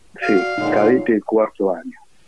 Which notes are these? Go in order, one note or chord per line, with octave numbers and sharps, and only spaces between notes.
F#4 D5 F5
A#2 D3 G#3 D#4 F4 C#5